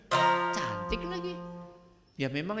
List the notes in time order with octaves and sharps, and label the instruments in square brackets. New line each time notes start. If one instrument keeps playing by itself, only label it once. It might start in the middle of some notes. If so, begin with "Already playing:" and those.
[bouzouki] F3 E5 A#5